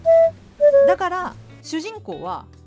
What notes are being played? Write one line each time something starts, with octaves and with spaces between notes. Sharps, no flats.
E5
D5
C#5